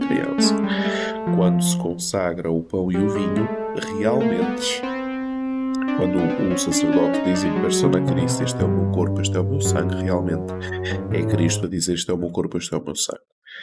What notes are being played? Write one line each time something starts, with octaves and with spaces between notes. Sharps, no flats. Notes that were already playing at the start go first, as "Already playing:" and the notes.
C#4
A3
G#3
G3
G#3
A3
F3
G3
G#3
A3
A#3
B3
B3
C4
D4
B3
C4
C#4
D4
C#4
D#4
D#4
D4
G#3
F#3
F#3
C#3
C#3
C3
B2
C3
B2
G2
F#2
F#2
G2
A2
G#2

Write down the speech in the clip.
criança. Quando se consagra o pão e o vinho, realmente. Quando o sacerdote diz em persona Cristo, este é o meu corpo, este é o meu sangue, realmente é Cristo a dizer este é o meu corpo, este é o meu sangue.